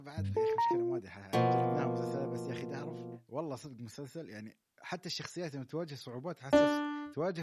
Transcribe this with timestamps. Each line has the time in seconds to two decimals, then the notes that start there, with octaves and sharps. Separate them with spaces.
0.18 G2
0.37 A4
0.58 A#5
0.71 F4
1.33 B2 F3 A#3
6.53 D4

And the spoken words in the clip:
بعد يا أخي مشكلة ما جلبناها مسلسل بس يا أخي تعرف والله صدق مسلسل يعني حتى الشخصيات لما تواجه صعوبات حاسس تواجه